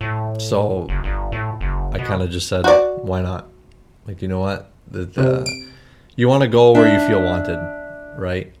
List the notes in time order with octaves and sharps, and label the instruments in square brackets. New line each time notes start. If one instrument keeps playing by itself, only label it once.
[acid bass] A2
F#1
G1
A2
F#1
B2
[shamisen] F#4 D5
[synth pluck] C3
D7
[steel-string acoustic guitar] D4 E5